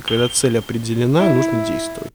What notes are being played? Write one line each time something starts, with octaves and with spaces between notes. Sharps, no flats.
G7
E4